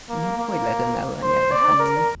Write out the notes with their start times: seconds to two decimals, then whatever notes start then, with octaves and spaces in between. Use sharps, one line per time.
0.09 A#3
0.38 A#3
1.23 C5
1.51 D5
1.79 A#4